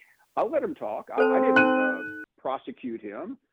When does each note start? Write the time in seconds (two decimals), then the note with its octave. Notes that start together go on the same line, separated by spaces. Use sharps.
1.18 C4 A4 C5 A5
1.56 D#4 F#6 D#7